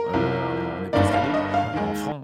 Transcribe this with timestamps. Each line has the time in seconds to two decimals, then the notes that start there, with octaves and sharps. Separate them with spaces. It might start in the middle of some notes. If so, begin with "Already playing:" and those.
Already playing: A#4
0.13 C2 C3 F3
0.93 G1 G2 D#3 A#3 D5
1.13 F5
1.34 D#5
1.54 F5
1.73 D#2 D#3 G#3